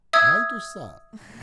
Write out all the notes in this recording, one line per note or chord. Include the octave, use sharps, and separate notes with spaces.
E5 D#6 E6 G#6